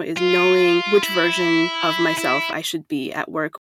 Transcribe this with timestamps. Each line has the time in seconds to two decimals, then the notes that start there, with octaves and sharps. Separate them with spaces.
0.17 F4
1.04 E4
2.18 E4